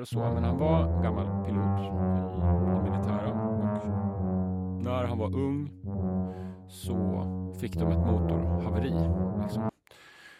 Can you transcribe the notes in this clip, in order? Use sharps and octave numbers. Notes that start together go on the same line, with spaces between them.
A#2
E2
F2
E2
F2
G2
G2
F#2
F2
F#2
G2
G#2
A2
G#2
G2
F#2
G2
F#2
F#2
E2
F2
E2
F2
F2
E2
F#2
G#2
A2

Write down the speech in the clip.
och så, men han var gammal pilot i det militära och när han var ung så fick de ett motorhaveri. Liksom.